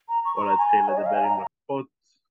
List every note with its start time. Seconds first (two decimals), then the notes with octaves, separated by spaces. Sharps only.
0.09 A#5
0.25 C#6
0.36 C#6
0.42 A#5
0.58 G#5
0.88 C#5
0.97 D#5
1.06 F5
1.15 G#5
1.24 A#5